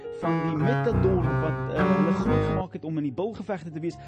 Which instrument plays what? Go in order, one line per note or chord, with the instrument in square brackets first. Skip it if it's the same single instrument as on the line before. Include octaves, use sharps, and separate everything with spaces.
[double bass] E3
C#3
B1 F#2
C3
F#3 G3
G#1 D#3